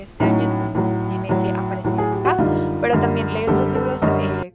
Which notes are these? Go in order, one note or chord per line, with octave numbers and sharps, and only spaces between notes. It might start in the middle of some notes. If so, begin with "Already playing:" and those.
A2 F#3 C#4 D#4
A2 F#3
A2 F#3
A2 F#3
G#4
G4
F#4
F#2 D3 G3 D#4 F4
F#2 D3 G3
F#2 D3 G3 G4 A4
A4 B4
F#2 D3 G3 C#5 D#5